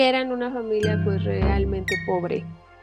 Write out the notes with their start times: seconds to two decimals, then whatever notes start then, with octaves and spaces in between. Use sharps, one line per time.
0.83 G2 E3 G6
1.42 C#2
1.88 A#6 C#7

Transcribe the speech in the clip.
eran una familia pues realmente pobre.